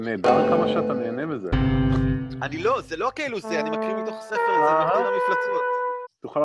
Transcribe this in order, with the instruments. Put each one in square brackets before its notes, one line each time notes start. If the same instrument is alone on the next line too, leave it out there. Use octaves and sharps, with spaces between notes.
[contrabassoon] G1 [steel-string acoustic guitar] G#2 A3 [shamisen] D#3 C4 F#4 [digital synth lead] B4
[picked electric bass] G1 C3
[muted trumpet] A3
A#4
B4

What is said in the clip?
נהדר כמה שאתה נהנה מזה. אני לא, זה לא כאילו זה, אני מקריא מתוך הספר, זה. מגדיר המפלצות. תוכל